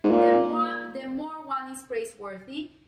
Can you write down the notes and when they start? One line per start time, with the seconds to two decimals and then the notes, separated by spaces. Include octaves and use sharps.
0.04 G#2
0.10 A#2